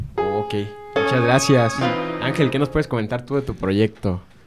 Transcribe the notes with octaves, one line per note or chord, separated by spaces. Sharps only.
G#4
C#4 A4 C#5 G#5 D#6
E3 C4 D#4 F4 B4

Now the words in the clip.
Ok, muchas gracias. Ángel, ¿qué nos puedes comentar tú de tu proyecto?